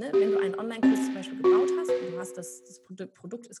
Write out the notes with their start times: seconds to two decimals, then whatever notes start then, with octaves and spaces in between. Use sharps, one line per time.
0.13 G4
0.83 C4
1.44 F#4
1.89 B4